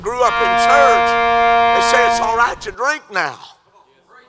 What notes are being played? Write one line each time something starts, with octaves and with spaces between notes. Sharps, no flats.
A#3 F4